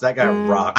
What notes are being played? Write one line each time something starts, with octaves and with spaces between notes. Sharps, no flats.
G#3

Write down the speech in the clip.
That guy rocks.